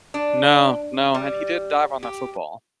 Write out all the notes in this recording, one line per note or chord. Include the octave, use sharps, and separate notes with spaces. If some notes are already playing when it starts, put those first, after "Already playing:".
D4
G3
G4